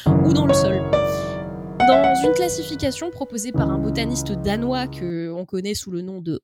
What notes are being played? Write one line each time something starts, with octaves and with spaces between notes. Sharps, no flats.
G#1 F#2 C#3 E3
C#5
D5
F#5
E5
F#5
B4
C#2 C#3 E3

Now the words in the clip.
ou dans le sol. Dans une classification proposée par un botaniste danois que on connaît sous le nom de